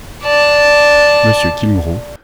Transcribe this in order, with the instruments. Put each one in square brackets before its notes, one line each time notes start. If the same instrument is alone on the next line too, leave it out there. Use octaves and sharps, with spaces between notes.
[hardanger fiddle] D5 A5